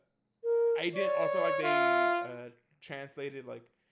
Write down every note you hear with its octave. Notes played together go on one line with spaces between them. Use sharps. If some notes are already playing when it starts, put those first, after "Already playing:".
A#4
C#5 D5
F4 E5